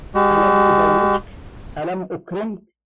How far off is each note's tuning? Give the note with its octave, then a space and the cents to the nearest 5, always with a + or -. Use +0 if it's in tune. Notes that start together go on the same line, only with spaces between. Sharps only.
G#3 -40 F#4 +45